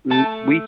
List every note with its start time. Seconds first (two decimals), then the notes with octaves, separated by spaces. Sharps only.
0.11 A3 A5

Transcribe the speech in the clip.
We